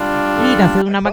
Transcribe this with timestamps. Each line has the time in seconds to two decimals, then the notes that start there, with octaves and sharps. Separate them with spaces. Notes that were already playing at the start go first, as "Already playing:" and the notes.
Already playing: G3 D4 F4
0.37 A4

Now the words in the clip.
Y nace de una.